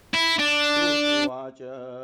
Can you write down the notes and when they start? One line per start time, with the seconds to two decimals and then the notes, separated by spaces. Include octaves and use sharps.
0.14 E4
0.39 D4